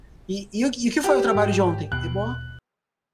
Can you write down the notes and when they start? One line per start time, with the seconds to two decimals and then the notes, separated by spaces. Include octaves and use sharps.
1.04 G4
1.35 G#2
1.92 D#2 B2 F#6